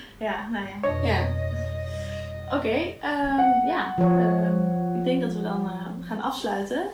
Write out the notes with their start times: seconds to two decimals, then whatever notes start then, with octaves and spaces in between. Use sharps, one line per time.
0.84 F2 B2 D4 C#5 D#5
3.38 F#5
3.98 F3 C#5